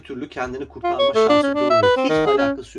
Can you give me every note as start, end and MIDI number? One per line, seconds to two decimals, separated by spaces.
0.84 0.93 65
0.98 1.09 73
1.15 1.29 57
1.29 1.38 62
1.43 1.53 61
1.54 1.66 62
1.70 1.82 76
1.83 1.93 71
1.97 2.09 60
2.09 2.26 51
2.26 2.33 68
2.38 2.52 61